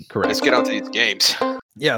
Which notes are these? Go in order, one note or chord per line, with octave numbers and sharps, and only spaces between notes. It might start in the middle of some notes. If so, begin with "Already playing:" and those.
C4 D4
D4
D#4
C4 D4
C4